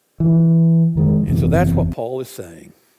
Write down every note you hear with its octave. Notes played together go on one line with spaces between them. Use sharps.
E3
F2 D#3 G#3
F#1 E2 C3